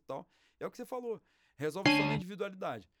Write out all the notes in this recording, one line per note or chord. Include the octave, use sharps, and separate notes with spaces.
D2 C#4 D4 A5 C7 D#7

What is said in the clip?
tal. É o que você falou. Resolve só na individualidade.